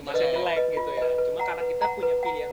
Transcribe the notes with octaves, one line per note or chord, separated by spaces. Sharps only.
B4 D#5
F4
B4 D#5
F4
B4 D#5
B4
F#5 A#5
B4
F#5 A#5
B4
F#5 A#5